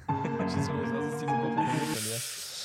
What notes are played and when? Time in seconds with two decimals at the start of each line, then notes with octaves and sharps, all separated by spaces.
0.08 C#3 A5
0.24 A#3
0.39 F#2
0.53 C#3
0.68 A#3
0.83 A#3
0.98 D3
1.12 A#3
1.28 A#3 G#5
1.43 D#3
1.57 D#3 A5
1.72 D#3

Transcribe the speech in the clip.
Schießen los, was ist diese Woche passiert bei dir?